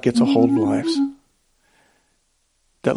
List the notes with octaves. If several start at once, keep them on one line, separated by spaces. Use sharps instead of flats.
A#3
C#4
C4
C#4
E4
C#4
E4
C#4